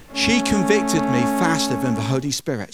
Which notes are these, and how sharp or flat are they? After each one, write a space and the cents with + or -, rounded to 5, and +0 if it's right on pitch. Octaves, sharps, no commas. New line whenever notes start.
A3 +0 C#4 +0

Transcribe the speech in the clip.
she convicted me faster than the Holy Spirit.